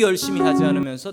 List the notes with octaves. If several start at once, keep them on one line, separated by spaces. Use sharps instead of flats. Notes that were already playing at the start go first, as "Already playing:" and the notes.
C#4
F#4
F#3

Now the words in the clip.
열심히 하지 않으면서